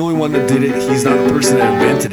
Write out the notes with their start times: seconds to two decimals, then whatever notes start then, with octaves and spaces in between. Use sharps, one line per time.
0.14 B2
0.32 G3 B3
0.52 B2
0.69 G3 B3
0.88 B2 G#4
1.07 G3 B3
1.25 B2 G#4
1.43 G3 B3
1.61 A#2 G4
1.79 F#3 A3 D4